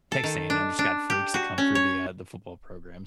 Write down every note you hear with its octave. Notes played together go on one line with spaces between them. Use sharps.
A4
D#3
D4
D4
G4
F#4
C#4
C#5